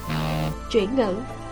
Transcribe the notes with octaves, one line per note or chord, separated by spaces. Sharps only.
D#2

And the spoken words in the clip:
Chuyển ngữ,